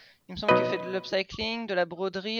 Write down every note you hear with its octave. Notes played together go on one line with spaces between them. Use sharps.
B2 F#3 D#4 B4 D#5